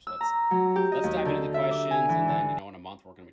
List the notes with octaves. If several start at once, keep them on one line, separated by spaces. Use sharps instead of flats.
E6
A#5
F#3
G4
D#5
D#2
D3
E5
D6
G#5
E3
D3